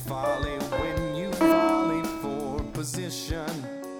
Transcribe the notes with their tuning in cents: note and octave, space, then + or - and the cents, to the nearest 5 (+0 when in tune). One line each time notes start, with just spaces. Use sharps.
D5 -10
C5 +20
E4 -25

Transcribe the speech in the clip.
folly when you volley for position.